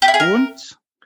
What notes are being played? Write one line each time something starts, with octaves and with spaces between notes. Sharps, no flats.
G4
E4
G#4
A#4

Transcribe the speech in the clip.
Und,